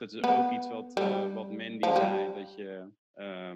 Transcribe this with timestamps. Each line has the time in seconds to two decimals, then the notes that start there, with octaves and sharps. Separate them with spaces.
0.24 B3
0.97 G3
1.83 F3
1.96 G3